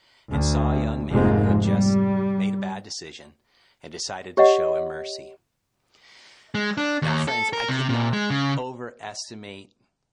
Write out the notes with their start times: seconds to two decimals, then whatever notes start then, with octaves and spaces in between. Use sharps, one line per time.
0.30 D2
1.11 F1 F2 G#2 F3 G#3 A#3
1.64 G3
4.37 G4 C#5 D#5 F#5
6.55 G#3
6.77 D4
7.02 D#2
7.28 A4
7.53 A#4
7.68 C3
7.89 A#2
8.13 G#3
8.30 C#3